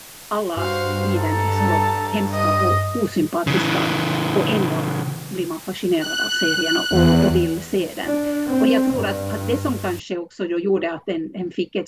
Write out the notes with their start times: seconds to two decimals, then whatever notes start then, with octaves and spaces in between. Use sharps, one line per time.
0.57 G2 F#4 C5 F5
1.19 A4 A5 A#5
2.31 D#5 D#6
3.47 C#3 E3
5.99 F#6
6.91 E2
8.05 D4
8.48 C4
8.95 G2